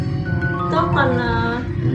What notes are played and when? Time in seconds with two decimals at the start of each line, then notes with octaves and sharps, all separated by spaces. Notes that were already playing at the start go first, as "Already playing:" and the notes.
0.25 F3 F#6
0.42 F#6
0.54 C#6
0.59 D#6
0.76 C#6
0.93 A#5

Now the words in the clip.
toh karena